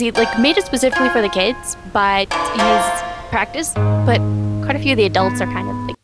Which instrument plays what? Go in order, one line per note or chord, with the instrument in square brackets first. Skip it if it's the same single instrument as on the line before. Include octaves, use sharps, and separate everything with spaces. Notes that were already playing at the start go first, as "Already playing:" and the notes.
[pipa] F#3 G5
F4 G#5
D3 E3
F3 A3 A#3 F4
[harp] G#2
B3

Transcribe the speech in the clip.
he like made it specifically for the kids, but in his practice, but quite a few of the adults are kind of like,